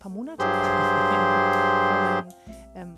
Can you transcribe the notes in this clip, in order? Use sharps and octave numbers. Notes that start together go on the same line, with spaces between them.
G2 F#3 G4 G#4 C5 C6